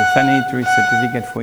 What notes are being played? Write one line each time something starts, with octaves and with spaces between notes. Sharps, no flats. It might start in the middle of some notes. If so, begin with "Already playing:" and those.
Already playing: F#5
F#5